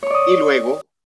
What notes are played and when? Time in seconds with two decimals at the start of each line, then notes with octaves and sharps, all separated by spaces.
0.03 C#5
0.06 C#6
0.10 D5
0.14 D#6